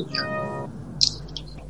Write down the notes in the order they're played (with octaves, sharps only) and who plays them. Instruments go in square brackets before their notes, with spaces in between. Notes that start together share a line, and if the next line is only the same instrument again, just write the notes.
[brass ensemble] C#2 C#3 F#3 D#5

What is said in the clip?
el día.